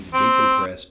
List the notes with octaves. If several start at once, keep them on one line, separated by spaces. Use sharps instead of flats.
C4